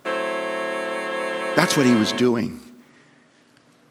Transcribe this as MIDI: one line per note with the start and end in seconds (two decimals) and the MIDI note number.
0.05 2.28 54
0.05 2.28 57
0.05 2.28 60
0.05 2.28 64
0.05 2.28 72